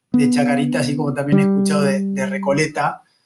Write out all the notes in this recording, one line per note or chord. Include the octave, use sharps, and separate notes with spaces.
B3
G3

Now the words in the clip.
Chacarita, así como también he escuchado de, Recoleta,